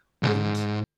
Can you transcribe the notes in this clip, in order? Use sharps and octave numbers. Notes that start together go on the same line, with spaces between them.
B1 G#2